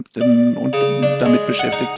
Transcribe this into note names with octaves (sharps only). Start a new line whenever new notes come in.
D5
C#3
D4
G#3
F#5
D#4